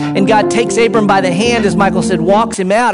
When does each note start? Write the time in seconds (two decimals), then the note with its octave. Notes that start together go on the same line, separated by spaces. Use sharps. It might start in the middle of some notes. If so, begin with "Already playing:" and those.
Already playing: D3
0.16 C4
0.42 F4
0.67 G3
0.93 D3
1.19 C4
1.45 D2
1.71 F3
1.95 A#3